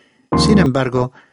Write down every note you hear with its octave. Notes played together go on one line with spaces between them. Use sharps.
D#2 C#3 F3 C6